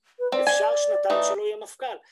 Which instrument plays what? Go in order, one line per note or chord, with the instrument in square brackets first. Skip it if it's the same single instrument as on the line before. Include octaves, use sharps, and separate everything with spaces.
[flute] B4
[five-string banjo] C4 [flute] D5
[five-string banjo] G#5
E3 A3 D#4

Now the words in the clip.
אפשר שנתיים שלא יהיה מפכ"ל.